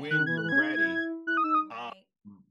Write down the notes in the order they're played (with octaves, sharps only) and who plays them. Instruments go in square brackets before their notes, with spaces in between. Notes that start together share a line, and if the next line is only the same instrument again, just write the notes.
[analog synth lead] D#3 [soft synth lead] F#6
[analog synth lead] E3 [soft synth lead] G#6
[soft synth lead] F#6
[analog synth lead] E3
[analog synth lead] C#4 [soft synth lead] G#6
[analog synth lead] D#4
E4
[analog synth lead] E4 [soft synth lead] F#6
[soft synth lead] D#6
[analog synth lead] D#4 [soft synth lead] E6
[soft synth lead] D#6